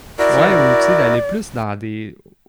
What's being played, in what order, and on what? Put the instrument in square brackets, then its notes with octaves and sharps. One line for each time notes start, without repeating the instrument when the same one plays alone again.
[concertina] E4 F#4 A#4 [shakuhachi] D5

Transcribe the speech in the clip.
Si Ouais, elle- ou tu sais, d'aller plus dans des.